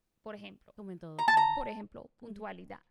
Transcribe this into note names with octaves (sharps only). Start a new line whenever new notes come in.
A#5
A5
A#5